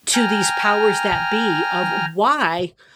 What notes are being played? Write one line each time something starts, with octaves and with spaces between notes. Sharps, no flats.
G5 G#5 A#5 F6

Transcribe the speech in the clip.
to these powers that be of why